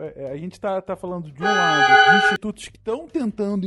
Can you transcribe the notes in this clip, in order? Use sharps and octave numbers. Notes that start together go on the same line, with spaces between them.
G#4 G5 F#6